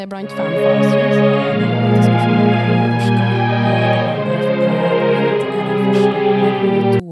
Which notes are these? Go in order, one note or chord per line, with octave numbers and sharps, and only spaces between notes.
C#3 G#3 C#5
D#5
F5
A#2 F3 G#3
G#5
G#5
A#2 G3 G#5
G5
D#5
C#5
C#3 F3 G#3 C5
A#4
G#4
C3 G3
G#4
G4
A#2 G3 G4